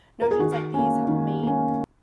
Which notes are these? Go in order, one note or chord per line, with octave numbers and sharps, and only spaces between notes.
A#4
G#4
D#3 F#4
A#3 C#4
D#3
A#3 C#4